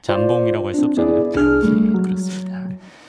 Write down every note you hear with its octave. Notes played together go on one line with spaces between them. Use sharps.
F4 C5 D5
C4 D4
B3 E4 G#4 D5
C2 D4 G#4 F6
G3 A3
F#3